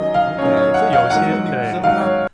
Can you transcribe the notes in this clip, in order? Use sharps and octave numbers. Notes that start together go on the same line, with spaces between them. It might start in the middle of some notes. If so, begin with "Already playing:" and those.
Already playing: F#2 D#3 F#3 D#5
F5
F#2 D#3 F#3 C#5
C#5
F#5
F5
G#2 D#3 F#3 F#5
G#2 D#3 F#3 F5
C#5